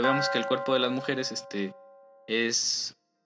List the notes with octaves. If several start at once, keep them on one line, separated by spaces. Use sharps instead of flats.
C#5 G5 C6 F6 G6 B6